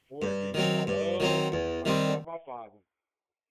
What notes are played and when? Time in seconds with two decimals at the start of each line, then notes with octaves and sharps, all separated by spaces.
0.22 G2
0.54 D#3 F#3 C4
0.87 G2
1.20 D#3 F#3 C4
1.52 E2
1.85 D#3 G3 C4